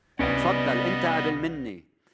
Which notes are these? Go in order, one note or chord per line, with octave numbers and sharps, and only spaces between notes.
C2 G3 B3 C#4 B4 D5 D#5 F5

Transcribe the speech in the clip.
تفضل أنت قبل مني.